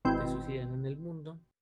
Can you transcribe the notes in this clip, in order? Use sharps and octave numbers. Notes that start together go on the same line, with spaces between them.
G#1 B2 C4 E4 G6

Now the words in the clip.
se suicidan en el mundo